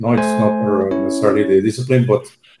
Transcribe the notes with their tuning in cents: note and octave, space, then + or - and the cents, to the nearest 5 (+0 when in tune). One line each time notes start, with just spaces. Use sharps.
A3 -25 C5 +0 G#5 +0
C#4 -5 E4 -5 C#5 -5